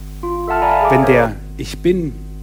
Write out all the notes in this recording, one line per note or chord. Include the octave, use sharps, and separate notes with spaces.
F4
A4 E5 F#5 A5 F6
D5 E5 F5 G#5 A#5 B5
G#4 D6
A#4 C5 C#5